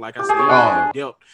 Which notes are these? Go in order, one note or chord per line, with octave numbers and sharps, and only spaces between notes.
G4
G#4
C#5
D4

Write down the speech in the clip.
Like I said, he oh. had dealt